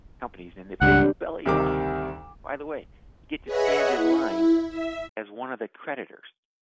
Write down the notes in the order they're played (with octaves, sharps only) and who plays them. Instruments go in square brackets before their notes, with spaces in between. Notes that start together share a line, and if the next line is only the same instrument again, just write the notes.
[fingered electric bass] C#2 G2 [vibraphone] D4 G4 D5 [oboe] F#5
[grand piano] D2 C3 D#3 G3 D6
[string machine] G#4 B4 C#5 D#5 E5 F#5
E4
E5